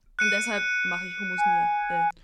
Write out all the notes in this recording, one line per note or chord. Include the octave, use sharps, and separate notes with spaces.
F#6 C#7 D#7
G#5